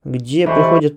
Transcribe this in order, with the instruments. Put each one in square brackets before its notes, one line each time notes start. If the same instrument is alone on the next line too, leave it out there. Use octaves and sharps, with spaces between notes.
[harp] E3 [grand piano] G4 C5 D#5 [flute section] A4 B5 C#6